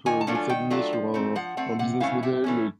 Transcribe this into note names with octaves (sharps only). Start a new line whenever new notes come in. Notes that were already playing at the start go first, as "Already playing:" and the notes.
D#3 G#5
A5
F#3 A3 D4 F4
G#5
D#3 G5
F#3 A3 D4 F4
F3
A3 C4
F3 F#5
A3 C4 F#5
C3 F#5
E3 A3 C#4 F5
C3 E5
E3 A3 C#4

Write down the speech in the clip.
euh, vont s'aligner sur un, business model